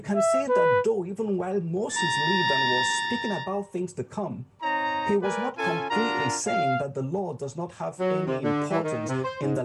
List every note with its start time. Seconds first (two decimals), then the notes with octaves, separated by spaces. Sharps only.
0.15 E5
0.49 B4
1.91 A#5 A6
4.62 C4 D#4 C#5 A#5
5.22 A3 A#3 A#4 B4 D5 G#5
5.58 C#4 F4 A4 G#5
5.90 D4 F4 F#4 A#4 A#5
6.47 F5
8.00 F#3
8.27 C3
8.43 D3
8.70 E3
8.83 D#3
9.08 C3
9.24 C5
9.42 G#2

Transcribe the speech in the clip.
can see that though even while Moses lived and was speaking about things to come, he was not completely saying that the law does not have any importance in the